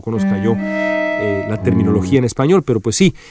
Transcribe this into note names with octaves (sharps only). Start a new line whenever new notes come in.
G3
D#4 E5
F#2